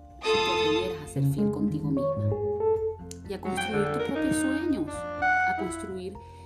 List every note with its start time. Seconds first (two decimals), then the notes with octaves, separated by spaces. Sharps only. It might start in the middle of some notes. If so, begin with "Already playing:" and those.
0.22 F4 A4 D#6
1.16 C#3
1.38 G#3
1.71 D#3
1.97 C#5
2.17 G#2
2.32 G#4
2.60 A4
3.45 F#3
3.57 G5
3.73 D3
3.99 A#4
4.15 D#4
4.87 D4
5.22 F#5
5.58 E4